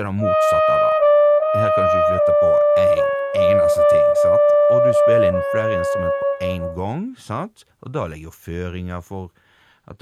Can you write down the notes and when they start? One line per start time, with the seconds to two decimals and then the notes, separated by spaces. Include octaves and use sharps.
0.21 D#5
1.00 D5
1.40 D#5
2.18 D5
2.96 C#5
3.36 D5
3.75 D5
4.15 D5
4.93 D5
5.32 C#5